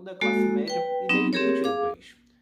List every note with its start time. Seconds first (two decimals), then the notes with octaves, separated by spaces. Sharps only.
0.21 G#3 A#3 F#4 A4
0.68 B4 G5
1.09 F#3 B3 C4 D#4
1.33 C4 G4 G#4 A#4 C#5
1.64 G#4 F5 D6